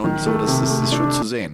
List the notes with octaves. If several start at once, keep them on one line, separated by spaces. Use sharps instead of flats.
D#3
A3
C3
A3
D4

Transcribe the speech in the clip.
und so. Das ist, ist schön zu sehen.